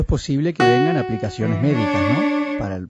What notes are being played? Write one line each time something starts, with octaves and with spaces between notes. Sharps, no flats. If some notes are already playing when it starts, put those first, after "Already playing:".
F#4
E3
D4 C#5